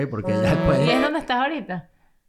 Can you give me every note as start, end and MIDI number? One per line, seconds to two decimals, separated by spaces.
0.24 0.87 54
0.24 0.85 73
0.49 0.75 52
0.87 1.07 57
0.87 1.06 64
0.87 1.07 72
0.87 1.06 74
0.87 1.07 75